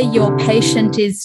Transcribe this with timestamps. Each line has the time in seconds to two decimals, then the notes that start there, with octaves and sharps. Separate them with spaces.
0.01 D3
0.16 C3
0.20 D3
0.41 D3
0.60 E3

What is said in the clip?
your patient is,